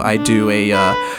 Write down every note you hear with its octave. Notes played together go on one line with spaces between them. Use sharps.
D4
B4